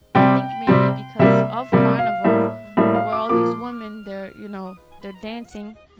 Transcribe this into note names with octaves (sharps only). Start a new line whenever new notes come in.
C3 G3 C4 G5
C3 G3 C4
C3 G3 A#3 E5
C3 G3 A#3
F5
A2 G3 A#3 E5
A2 G3 A#3 E5
F5
D6
A#2 F3 A#3 D6